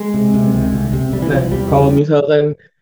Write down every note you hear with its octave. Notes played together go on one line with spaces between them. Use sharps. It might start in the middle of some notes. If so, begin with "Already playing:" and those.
Already playing: G#3
C3
C3
C#2
C2
C3
C3 G3
E3
C2 F3
F3
E2 G3
C#3